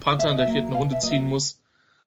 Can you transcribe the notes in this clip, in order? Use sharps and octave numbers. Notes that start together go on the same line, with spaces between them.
B2 E5
D#5
E5
F#3 A#3
B2 F5
E5
F#3 A#3 D#5
E5